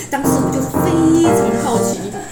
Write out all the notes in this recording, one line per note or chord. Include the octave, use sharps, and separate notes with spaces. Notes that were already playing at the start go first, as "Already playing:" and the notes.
F2 C3 D#3
F2 C3 D#3
C2 A#2 G3 A#3
A#2 G3 A#3